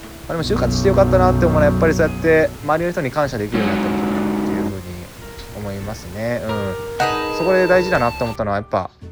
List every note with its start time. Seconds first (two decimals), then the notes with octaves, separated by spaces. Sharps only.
0.40 B1 F#2
3.54 G#2 F#3
6.49 A#4
7.00 D#4 G#4 B4 F#5 A5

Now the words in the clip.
あ、でも就活してよかったなって思うのはやっぱりそうやって周りの人に感謝できるようになったことだなっていうふうに思いますね。うん、そこで大事だなって思ったのはやっぱ